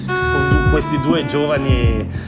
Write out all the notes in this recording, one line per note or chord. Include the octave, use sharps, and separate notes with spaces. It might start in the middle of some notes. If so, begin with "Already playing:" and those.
F#4
E4
D4
C#4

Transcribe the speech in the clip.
con du, questi due giovani